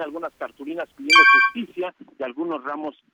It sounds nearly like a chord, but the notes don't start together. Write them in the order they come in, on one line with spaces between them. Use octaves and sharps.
D7 G6 C#6